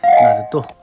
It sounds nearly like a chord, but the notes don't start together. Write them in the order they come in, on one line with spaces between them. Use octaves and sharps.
F5 F#5 D#5 G#5